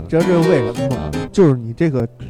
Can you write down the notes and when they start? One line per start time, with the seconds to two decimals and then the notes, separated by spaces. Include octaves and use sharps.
0.20 G3 A#3 B3 D4 E4 F#4
0.42 D#4 F#4 A#4 B4
0.75 D#2 C4 C#5
0.91 G3 A3
1.13 D3 D#3 C4 G#4 A4 C5